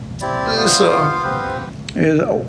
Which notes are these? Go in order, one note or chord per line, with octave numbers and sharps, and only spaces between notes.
C4 E4 G4 D5
G3 B3 F4 C5
B3 F4 C5 F5
C4 G4 B4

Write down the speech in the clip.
so Is,